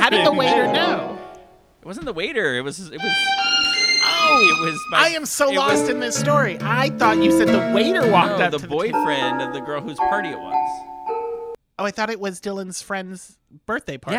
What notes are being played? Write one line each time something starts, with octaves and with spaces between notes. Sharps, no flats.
E2 B2 C#4 D#4 G4 A5
A2
D4 F4 F5 F#5 G#5 A5
B2 D#3 F#3 G#3 B3
F#3 E4 F#4 D5 F5 F#5
G5
F6
C7
D#6
D4 A4
D2 C#4
D2
F2 F3 E4
A#3 F#4 E5
E3 F3 B3
D4 A4 B4 C#5 A5 A#5
E4 F4 B4 D5 G#5 D#6
F4 D5 F#5 G5 A5 C#6
C#4
F#5 G5 A5
A4 A#4 G5 A5